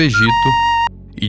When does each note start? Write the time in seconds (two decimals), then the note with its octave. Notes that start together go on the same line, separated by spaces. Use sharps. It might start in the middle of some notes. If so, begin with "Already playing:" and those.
0.14 F6
0.28 A#5